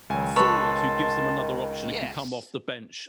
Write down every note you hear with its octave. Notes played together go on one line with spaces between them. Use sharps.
C#2 D#3 F#3 G3 G#5
D#3 A4 B4 C#5 A5 C6